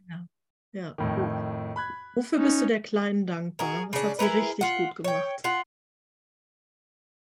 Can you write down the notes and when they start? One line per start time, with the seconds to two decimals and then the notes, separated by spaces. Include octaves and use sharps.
0.98 F2 A2 D#3
1.76 B5 F#6 G#6
2.38 C#4 D#4
3.59 F#4 G#4 A#4
3.93 C#3 D4
4.19 E4 G#4 A#4 B4
4.61 F4 F#5
5.04 C#5 G5
5.44 F4 F#5